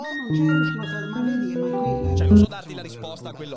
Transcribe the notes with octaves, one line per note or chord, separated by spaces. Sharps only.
A#6
D#3
F6
G#6
B3
B4
G4
C2
F2
G#3